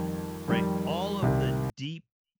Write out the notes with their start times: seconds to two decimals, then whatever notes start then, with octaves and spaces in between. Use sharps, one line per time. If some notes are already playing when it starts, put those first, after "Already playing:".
Already playing: F2 D#3 G3
0.48 F2 D#3 G3
1.22 C2 C3 D#3